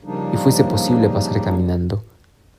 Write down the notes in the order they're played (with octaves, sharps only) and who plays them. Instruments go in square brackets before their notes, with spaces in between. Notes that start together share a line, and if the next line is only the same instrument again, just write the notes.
[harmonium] C#3 F3 G3 A#3 D4 D#4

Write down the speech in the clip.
y fuese posible pasar caminando.